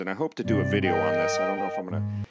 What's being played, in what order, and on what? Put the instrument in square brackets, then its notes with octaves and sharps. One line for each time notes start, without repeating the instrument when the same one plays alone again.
[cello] G2 C3 [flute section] D5
[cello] A#4 [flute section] D#5 G5
[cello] G#2